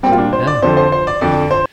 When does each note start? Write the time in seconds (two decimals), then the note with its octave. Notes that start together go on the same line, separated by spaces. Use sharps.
0.03 A#2 G3 C4
0.12 F4
0.18 D4
0.33 C5
0.47 D5
0.62 F2 D3 F3 C5
0.77 C5
0.92 C5
1.07 D5
1.21 F2 D3 F3 D5
1.51 C5